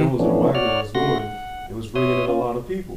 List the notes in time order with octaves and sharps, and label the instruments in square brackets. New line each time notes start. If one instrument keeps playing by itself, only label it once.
[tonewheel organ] E3 F3 A3 B3 C#4 D4
C#5 D5 F#5 F6
C#3 A3 F#4 F#5 C6 A#6
F#5
C#5 E5 C6 D#6
C#4 F4